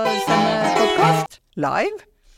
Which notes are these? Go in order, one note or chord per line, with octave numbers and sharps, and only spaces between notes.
G4 B4
G2 E3
F2 D#4
E4 F#4 G#4
D#3 A3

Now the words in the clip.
sende podkast live.